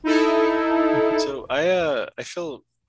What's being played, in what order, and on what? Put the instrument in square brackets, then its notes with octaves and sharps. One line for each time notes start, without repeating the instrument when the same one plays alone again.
[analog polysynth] D#4 E4 A4